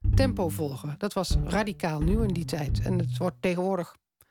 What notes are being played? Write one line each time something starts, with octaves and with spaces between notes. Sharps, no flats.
G#2
G2
D3
D#3
D3
C3
G#2
B2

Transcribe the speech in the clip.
tempo volgen. Dat was radicaal nieuw in die tijd. En het wordt tegenwoordig